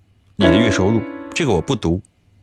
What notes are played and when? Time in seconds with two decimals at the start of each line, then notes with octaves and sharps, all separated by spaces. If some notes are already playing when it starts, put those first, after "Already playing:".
0.41 C#4 D4 E4 F4 B4 C#5